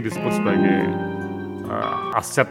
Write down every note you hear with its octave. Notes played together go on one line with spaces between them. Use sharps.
F3 G#3
G2 F3 C#4 G5
G4 C#6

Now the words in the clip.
disebut sebagai uh, aset